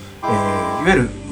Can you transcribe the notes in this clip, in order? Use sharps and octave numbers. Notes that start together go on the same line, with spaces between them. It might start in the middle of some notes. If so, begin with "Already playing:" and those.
G#3 E4 G5 C6 D6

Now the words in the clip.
えー、いわゆる